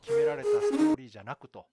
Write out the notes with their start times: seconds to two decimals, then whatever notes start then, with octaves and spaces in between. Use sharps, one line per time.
0.09 A#4
0.43 G#4
0.60 G#4
0.72 C#4
0.78 D#4